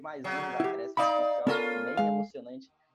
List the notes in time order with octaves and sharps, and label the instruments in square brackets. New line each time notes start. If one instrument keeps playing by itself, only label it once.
[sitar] C#3 F#3
[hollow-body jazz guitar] E4 G4
[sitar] D#4 D5 [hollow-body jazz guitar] F5 B5
[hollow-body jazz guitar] B3 A4 A#4 [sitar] C#4 F4
[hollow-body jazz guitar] G#3 F5